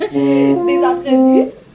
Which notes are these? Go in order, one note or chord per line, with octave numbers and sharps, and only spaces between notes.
C#3
F4
C4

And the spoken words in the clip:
des entrevues.